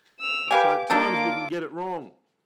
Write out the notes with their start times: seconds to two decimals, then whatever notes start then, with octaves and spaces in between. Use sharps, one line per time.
0.20 E6 F7
0.51 G4 B4 F5 G#5 D6
0.90 A#3 D4 D#4 F4 A4 D6